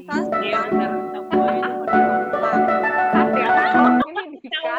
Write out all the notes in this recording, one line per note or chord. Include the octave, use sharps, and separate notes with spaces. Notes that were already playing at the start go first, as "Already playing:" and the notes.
A3 D4 F#4
E5
E5
A3 D4 F#4
A3 D4 F#4
E5
A3 D4 F#4 F#5
D5
E5
A3 D4 F#4 F#5
E5
A5
F#5
A3 D4 F#4 E5
E5
F#5
A5
B3 E4 F#5
E5